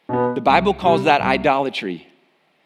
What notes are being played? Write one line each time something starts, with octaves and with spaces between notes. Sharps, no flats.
B2 B3
C2
C3 G3
C2